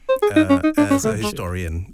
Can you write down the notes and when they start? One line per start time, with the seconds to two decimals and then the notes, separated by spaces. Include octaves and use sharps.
0.09 C5
0.22 G#4
0.36 D#4
0.50 C#4
0.64 D#4
0.77 D4
0.90 C#4
1.04 A3
1.23 G#3